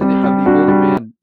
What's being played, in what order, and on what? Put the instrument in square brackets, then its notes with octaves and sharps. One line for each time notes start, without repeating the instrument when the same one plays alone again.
[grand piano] G3 [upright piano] C4
[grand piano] G3
[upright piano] D4 [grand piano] F#4
[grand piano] G3